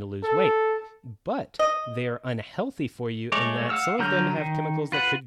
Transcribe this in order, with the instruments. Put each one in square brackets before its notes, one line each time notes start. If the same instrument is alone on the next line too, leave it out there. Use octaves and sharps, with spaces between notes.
[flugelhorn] A4
[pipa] D#5
[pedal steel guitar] G#3 A3 C#5 D6
F5 F#5 E6 F6
D3 F#3 A#5 F6 G6
D#3
F4 B4 F#5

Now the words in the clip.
to lose weight but they are unhealthy for you in that some of them have chemicals that could